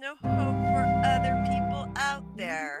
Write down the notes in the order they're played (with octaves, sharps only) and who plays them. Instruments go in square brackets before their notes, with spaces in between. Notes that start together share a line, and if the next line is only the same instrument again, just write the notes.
[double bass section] C2 E3 G3 [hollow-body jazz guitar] G#2 C3 [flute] F5